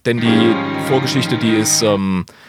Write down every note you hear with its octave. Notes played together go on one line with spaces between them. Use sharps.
D#3
G#2 F3 G3 C#4 F4 G#4
F3
D#3
F3
D#3
F3
D#3
D#3